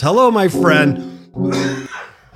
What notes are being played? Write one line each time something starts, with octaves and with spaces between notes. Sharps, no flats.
C#3 F3 C4 F#4
C3 F#3 C#4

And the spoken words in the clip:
Hello my friend.